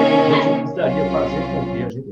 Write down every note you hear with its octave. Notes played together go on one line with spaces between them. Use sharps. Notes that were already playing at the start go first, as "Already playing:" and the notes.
Already playing: C3 D#3 A#3 C#4
C2 C3 F#3 C#4 F4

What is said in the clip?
E a gente precisaria fazer com que a gente